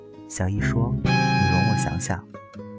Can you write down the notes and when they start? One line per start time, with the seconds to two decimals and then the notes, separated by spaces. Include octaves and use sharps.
0.58 C#2 C3
1.05 C3 D#3 F#3 C4 G#5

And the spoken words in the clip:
小易说：“你容我想想。”